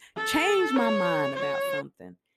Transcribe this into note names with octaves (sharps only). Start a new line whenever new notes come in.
A4
C#5
C#5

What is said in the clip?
change my mind about something.